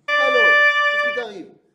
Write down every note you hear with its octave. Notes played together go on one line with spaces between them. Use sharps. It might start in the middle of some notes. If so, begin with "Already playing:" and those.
D5